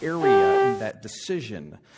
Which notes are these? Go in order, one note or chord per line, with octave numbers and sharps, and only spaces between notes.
G4